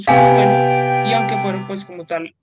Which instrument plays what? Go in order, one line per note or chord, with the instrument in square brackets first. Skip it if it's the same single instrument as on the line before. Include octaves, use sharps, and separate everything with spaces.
[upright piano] C3 B3 [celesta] F5 G#5 [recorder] G5